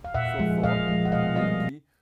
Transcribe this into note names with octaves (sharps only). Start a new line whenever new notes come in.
F5
A#2 E5 F#5
F3 G#3
A#2 D#5 F5
F3 G#3
F#5
B2 D#5 F5
G3 A#3 D#5 F5